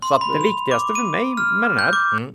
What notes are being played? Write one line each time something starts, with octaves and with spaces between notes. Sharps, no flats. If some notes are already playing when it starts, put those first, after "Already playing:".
C6
B5
F7
D6
D#7
F6
G6
D6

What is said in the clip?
Så att, Det viktigaste för mig med den här, Mm.